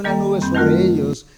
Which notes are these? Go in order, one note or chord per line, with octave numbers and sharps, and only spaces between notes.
D#3 G3 A#3 A4
F#2 C4 B5 G6
D#3 F#3 A3 F4 F#4 A#4